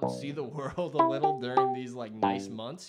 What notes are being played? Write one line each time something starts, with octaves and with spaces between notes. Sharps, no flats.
B1
E4
G4
G4
G2